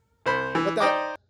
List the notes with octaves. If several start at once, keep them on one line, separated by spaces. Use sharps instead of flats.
C2 C5 B5
E3
D#4 C5 D5 D#5 G5 D6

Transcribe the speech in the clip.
What that,